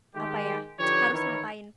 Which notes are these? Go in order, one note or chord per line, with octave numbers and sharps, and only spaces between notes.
D#3 G#3 G4
D3 F3 D#4 G4 B4 C#5
D#3 E3 E4 A#4 B4 C#5